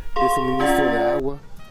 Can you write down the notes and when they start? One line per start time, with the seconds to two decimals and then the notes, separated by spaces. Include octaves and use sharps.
0.16 G#4 F5 C6
0.60 C#4 F4 D5 F#5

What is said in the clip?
de suministro de agua,